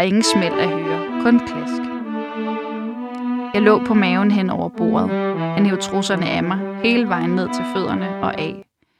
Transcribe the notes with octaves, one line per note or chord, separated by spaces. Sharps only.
E4 A4
D4 G4
D4 G4
B3 E4
A3 D4
B3
A3
G3
E3
G3
E3
G3
B3
B3 E4
G3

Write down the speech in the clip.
ingen smæld at høre, kun klask. Jeg lå på maven hen over bordet. Han hævde trusserne af mig, hele vejen ned til fødderne og af.